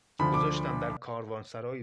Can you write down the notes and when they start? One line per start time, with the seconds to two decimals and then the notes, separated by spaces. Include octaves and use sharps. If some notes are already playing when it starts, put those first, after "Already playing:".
0.19 D2 D3 F3 B5
0.34 D6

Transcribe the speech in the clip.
گذاشتم در کاروانسرای